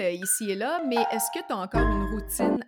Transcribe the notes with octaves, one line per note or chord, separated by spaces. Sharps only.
F#6
E5
F5 G5 G#5 A#5 F6
G#1 D#4 G4 E5 C6 G#6
G3 A3 C4 D4 F4 G4